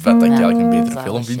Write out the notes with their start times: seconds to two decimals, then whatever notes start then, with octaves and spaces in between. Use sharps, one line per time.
0.06 A#3